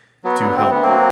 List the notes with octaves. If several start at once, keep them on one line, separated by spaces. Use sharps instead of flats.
F#3 B3
D3 B3
D2 C4
D2 B3
A#3 C4
F#3